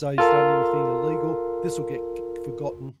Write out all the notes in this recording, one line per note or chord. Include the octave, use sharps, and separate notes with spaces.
F4 A4 A#4